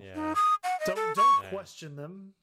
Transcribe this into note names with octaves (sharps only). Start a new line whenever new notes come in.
D#4
D#6
F#5
D#5
A4
C#6